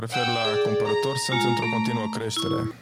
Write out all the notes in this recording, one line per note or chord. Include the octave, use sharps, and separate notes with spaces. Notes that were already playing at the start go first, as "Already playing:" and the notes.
F#5 G5 E6
G#4 D5
A#5
G#3 F4
A3
E4 C#6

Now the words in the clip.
refer la cumpărători, sunt într-o continuă creștere.